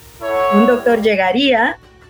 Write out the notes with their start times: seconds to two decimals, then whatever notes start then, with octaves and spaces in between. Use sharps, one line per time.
0.20 E4 A4 C#5 F#5
0.77 G3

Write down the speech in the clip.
Un doctor llegaría